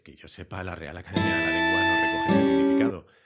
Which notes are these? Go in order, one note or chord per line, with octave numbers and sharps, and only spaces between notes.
E4 A5
G3 C#4